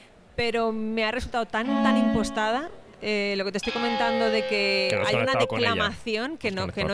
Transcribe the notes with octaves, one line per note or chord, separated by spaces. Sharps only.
A3 C#4
C5 G#5